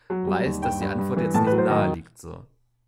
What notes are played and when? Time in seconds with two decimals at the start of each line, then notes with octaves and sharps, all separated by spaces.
0.10 F#3
0.27 G3
0.45 D#2
0.62 G2 G5
0.81 G2
0.98 G2
1.17 E3
1.34 A2 A5
1.47 B4
1.52 F#3
1.58 C5
1.70 D#3 D#5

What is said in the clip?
weiß, dass die Antwort jetzt nicht nahe liegt, so.